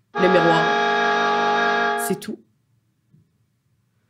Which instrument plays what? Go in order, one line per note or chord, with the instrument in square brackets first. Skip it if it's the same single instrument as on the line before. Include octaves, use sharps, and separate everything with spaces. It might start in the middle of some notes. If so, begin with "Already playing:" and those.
[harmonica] A#3 G#4